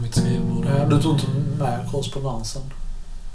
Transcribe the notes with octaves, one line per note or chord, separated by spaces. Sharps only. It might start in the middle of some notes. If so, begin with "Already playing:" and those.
A#2 E3 F#3 A#3